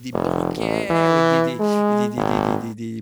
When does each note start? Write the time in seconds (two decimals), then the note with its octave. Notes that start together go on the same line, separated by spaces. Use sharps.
0.13 F1
0.57 A1
0.91 E3
1.59 G#3
2.17 G#1